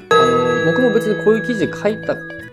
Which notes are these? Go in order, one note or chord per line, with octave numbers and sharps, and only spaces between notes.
E3 A#4 G#6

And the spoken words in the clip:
あの僕も別にこういう記事書いた